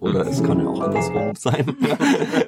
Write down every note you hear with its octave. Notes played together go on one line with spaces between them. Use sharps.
C4 C#4
C3 E3 G#3 C#4 E4 A4
D#3 F#3 G#3 C4 D#4 E4
A4 B4 E5 D6
F1 G#4 G#5 A#5 C7 E7
G#3 C#5 D5 F5 G5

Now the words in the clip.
oder es kann ja auch andersrum sein.